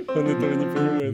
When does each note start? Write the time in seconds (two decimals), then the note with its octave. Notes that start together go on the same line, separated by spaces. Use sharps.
0.08 C4
0.26 F3
0.42 C4
0.60 F3
0.76 D3